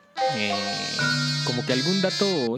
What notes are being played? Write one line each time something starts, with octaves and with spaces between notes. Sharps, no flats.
D#4 C5 G5
F5 C#6
D3 B3 F6
E4
F4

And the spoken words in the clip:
Eh, como que algún dato.